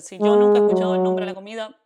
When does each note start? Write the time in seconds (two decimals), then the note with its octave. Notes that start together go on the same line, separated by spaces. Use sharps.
0.21 G#3
0.69 F#3